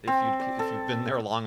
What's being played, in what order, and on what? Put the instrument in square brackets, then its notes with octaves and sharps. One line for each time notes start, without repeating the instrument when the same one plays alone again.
[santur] C4
D5
A4